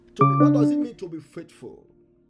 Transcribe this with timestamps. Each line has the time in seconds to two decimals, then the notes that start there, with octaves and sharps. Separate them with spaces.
0.21 C#3 D6
0.40 D4